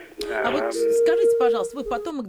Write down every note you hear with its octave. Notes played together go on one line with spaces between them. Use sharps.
G#4
G4
G#4
A#4
G#4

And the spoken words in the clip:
А вот эм, скажите, пожалуйста, вы потомок